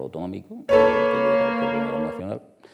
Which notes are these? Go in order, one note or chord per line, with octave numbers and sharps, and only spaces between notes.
A#3 A4 B4 C#5